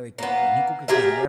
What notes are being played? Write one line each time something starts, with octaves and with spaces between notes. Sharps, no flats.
A#3 B3
G4 G#4 A#4 E5